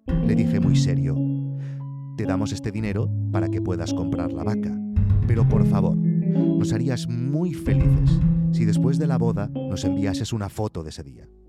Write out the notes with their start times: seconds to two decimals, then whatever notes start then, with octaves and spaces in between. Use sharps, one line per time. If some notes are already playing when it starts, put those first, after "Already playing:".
0.08 E3 C4
0.23 A#3
0.36 C4
0.62 C#3
1.16 C#4
2.25 C#4
2.79 G#2
3.34 E4
3.88 C#4
4.15 C4
4.41 G#3
4.96 G2
5.10 G#2
5.22 A#2
5.36 C3
5.50 E3 G#3
6.04 F3
6.22 G3
6.35 C#4
6.40 E4
7.66 C#3 C4
7.80 C#3
7.93 C#3
8.07 E3
8.21 E3
8.75 C#4
9.29 C#3
9.55 C4
9.83 C#4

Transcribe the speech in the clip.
le dije muy serio, Te damos este dinero para que puedas comprar la vaca, pero por favor, nos harías muy felices si después de la boda nos enviases una foto de ese día.